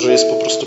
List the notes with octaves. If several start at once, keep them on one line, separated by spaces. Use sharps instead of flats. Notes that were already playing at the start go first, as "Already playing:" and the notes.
Already playing: E4
A4 E5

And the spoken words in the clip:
że jest po prostu